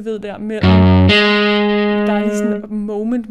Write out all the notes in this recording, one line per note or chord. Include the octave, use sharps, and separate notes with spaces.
F#2
G#3